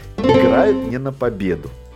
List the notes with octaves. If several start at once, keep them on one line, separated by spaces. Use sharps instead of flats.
A3
C4
A4
C4